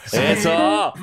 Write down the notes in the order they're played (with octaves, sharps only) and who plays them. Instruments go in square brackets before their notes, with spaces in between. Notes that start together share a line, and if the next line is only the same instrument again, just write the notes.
[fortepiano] G#2
[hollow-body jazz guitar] D#4